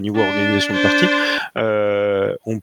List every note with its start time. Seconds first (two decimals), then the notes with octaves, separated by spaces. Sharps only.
0.16 D4
0.72 D4 C5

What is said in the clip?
niveau organisation de partie, on